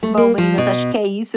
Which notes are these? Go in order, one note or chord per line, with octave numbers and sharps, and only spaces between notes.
A3
A#3
F3
B2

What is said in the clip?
Bom, meninas, acho que é isso.